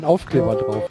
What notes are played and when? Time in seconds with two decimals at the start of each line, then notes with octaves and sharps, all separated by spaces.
0.31 E3 F3
0.52 G4
0.72 F2 D#3 F3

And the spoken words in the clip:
ein Aufkleber drauf